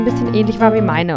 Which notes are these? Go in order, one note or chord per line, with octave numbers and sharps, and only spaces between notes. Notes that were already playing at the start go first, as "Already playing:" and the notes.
Already playing: F3
A#2 C#4
A#2 A#3
F3
A#2 A3
A#2